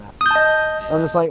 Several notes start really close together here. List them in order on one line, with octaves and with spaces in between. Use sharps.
D#6 G6 A5 D#5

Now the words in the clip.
that's it. I'm Mhm. just like,